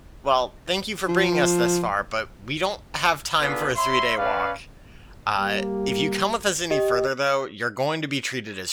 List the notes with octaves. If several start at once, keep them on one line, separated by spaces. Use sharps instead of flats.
F3
B3 D4 F4 G#4 A4 B4
C#5 E5 B5 C6
C#4 B4 D5 F5
G3 A#3 G4
G4 D#5